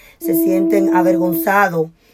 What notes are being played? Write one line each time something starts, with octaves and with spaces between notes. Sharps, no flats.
E4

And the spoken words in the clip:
se sienten avergonzados